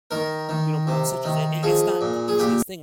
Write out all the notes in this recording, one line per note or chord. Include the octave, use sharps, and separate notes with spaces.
D#3 A#4
D#3
C3
D#3
F3 G#4
A#2
G#4
A#2 G4